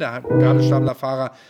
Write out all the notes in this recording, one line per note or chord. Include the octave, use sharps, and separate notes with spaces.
A#4
C3 D#3 B4